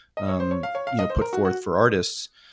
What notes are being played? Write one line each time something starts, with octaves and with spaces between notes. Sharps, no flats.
D#5
C#5
C5
C#5
F5
C#5
F5
D#5
C5
A#4
F#4
F#4